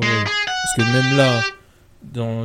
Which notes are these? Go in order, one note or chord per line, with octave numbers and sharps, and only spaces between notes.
G#3
G#4
F#5
G4